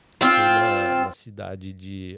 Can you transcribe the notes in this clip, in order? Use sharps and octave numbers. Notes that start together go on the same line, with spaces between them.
C4 F4